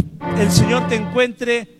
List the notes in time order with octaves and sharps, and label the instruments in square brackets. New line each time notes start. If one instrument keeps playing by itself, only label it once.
[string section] F#2 C#3 F3 D4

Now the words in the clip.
el Señor te encuentre